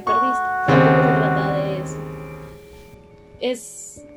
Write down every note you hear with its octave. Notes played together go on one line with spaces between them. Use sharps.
F#4 C#6
D#2 C#3 C4